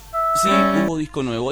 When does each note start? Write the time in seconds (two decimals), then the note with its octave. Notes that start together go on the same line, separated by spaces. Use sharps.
0.14 E5
0.45 G3 C#4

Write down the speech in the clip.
sí hubo disco nuevo.